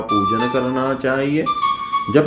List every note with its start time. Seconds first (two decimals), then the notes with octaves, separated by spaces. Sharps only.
0.08 D6
0.39 A5
1.46 D6
1.61 C#6
1.92 C#6